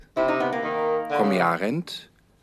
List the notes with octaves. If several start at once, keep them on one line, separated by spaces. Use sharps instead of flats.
C3 E4
D#4
B3
A#3
D#3
D3
C#3
C3